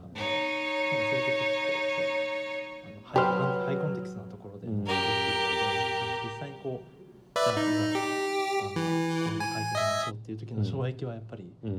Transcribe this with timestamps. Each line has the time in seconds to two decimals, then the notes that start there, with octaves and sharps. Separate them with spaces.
0.15 D#4 C#5
3.16 F#3 G4 B4 C5 F6
4.86 G4 A#4
7.36 B4 D5 E5
7.57 D#4
7.95 G4
8.76 E3
9.40 G#5
9.75 D#5 E5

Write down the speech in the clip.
あのなんかそれで結構そうあのハイハイコンテキストなところでの共通項で、なんか実際にこうじゃあいざあのコードを書いてみましょうっていう時の障壁はやっぱり